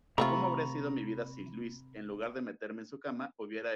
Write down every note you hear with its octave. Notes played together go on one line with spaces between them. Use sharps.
C3 A3 C4 F4 A#5 B5 C#6